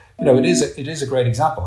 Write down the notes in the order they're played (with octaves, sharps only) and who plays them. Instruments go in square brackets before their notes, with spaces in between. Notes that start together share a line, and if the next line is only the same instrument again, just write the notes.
[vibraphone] B3 D4 F#4 E5